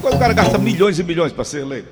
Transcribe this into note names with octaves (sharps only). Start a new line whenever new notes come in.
F2 C#3
F2
B2 F3 A3 C#4
C3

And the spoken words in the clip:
Quando o cara gasta milhões e milhões para ser eleito.